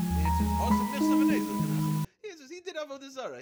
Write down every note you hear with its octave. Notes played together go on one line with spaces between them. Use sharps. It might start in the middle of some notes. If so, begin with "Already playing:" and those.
Already playing: F3 G#3 G#5
D#2
A#5
G#3
G#3 B5
D#4
G#3
D#3